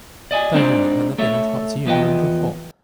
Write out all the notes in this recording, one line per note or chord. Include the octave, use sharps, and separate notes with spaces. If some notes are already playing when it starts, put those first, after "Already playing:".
D5 D#5 G#5
G#3 C4 D4 D#4 C5 D5
A3 A4 C#5 E5
E2 F3 B3 D#5 G5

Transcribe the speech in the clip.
但是你看他变成超奇异超人之后，